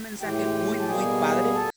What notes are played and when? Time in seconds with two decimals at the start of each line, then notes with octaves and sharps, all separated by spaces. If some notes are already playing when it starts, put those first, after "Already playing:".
0.21 A2 E3 G#3 G4 G5
0.80 A5
0.88 B2 G3 A#3 G#4 G#5
1.54 A4 A5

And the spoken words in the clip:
mensaje muy, muy padre